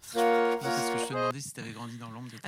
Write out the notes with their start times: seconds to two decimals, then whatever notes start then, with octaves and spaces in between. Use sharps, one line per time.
0.15 A#3 F4 A#4 C#5 F#5
0.63 A#3 F4 A#4 C#5 F#5
1.12 G#4 C5 D#5